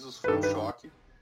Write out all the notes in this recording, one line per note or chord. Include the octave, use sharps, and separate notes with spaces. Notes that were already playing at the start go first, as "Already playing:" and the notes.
B4
G2 D#3 A4
B4